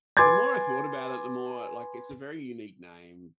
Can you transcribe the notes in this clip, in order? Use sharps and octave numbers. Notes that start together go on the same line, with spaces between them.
B4 G#5 C6 D6 G#6 A6